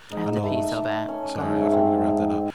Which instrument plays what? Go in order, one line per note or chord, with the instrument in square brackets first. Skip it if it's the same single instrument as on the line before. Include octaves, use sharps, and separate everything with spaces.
[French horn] G#2 [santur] D#4
[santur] A3
A3
C#4
[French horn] G#2 [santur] C#4
[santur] A3
C4
G#3